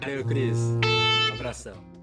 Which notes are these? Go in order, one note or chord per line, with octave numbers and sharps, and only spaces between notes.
A#2
A4